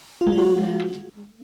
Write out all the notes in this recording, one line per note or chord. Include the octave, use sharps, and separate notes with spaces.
F4
G#3
F4
F#4